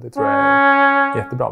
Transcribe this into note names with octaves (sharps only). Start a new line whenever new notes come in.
C#4